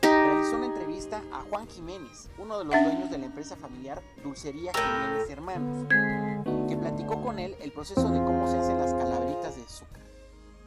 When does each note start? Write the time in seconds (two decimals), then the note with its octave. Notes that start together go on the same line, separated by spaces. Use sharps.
0.03 D#4 G4
2.72 C#4 D4 E5 F#5
4.74 A2 G4 A#4 A#5 E6
5.55 D3 B3
5.91 G#3 C4 G#6 B6 C7
6.46 D3 A3 B3 D#4 F#4
7.97 E2 C4 F4 G#4 C5